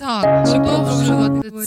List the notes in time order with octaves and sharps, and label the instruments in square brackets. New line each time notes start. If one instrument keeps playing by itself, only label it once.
[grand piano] C#3 D#5 G#5
C#4
C#3
C#3
C#4